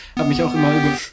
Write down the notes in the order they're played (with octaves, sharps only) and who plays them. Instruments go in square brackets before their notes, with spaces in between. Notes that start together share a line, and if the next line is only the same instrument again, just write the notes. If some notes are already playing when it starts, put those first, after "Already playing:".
[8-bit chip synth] B3
[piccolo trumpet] G4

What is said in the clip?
habe mich auch immer über